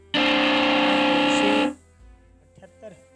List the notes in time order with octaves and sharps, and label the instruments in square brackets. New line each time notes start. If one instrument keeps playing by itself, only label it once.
[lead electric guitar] C4 D4